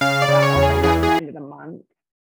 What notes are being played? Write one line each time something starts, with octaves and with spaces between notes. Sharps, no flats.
C#3 F5
D5
C#3
C#5
E2
G#4
E3 G#4
G#4